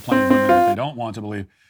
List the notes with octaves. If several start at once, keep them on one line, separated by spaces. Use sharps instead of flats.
C4
C4
F4